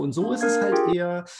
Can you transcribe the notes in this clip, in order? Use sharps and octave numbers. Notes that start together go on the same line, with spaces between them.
A#3 D4
D4 A#4 F5 G#6
F4 G4 G#4 G5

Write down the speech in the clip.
Und so ist es halt eher